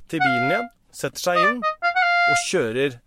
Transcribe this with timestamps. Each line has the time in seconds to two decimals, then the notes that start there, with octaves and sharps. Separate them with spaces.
0.20 F#5
0.26 F5
1.35 D#5
1.43 D5
1.63 D#5
1.83 F5
1.95 F#5
2.02 F5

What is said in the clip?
til bilen igjen, setter seg inn og kjører